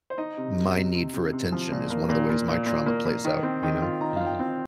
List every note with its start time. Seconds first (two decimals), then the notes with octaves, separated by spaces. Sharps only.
0.10 C5
0.18 D#4 D#5
0.37 C3
0.57 C3
0.75 C3
0.95 C3
1.13 C3
1.33 C3
1.52 F3
1.72 A#2
1.90 A#3
2.09 A#2
2.29 A#3
2.48 A#2
2.66 A#2
2.86 A#3
3.05 A#3
3.25 D#3
3.43 C4
3.63 D#3 G5
3.82 F4
4.01 D#3 A#5
4.17 F4 F5
4.26 G5
4.39 C4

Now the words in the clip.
My need for attention is one of the ways my trauma plays out, you know, hmm